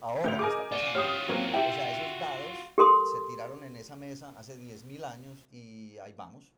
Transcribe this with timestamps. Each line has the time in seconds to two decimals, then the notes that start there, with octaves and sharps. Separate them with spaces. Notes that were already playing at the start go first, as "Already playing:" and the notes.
0.24 D2 G6 F7
0.39 G#4 A#4 D#5 G#5 D6
0.72 F4 F#4 D5
0.95 G4 C#5 D#6 F6
1.28 F#3 A#3 C4 C#5 F5
1.54 E4 G4 G5
2.78 G4 A4 A#4 C6 D#6